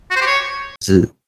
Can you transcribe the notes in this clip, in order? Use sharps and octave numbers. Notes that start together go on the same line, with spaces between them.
F#4
C5
G4
C#5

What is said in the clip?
是，